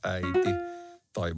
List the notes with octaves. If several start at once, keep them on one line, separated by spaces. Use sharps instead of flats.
C#4
F#4
F4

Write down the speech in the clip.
äiti tai